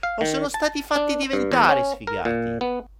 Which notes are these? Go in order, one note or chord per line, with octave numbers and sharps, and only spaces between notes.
F5
D#3
A5
D4
G2
E2
C#4
A#4
A#2
B3